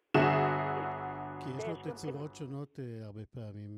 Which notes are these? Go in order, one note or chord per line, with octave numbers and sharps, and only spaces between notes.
G1 D3 F#4 G#4 E5 E7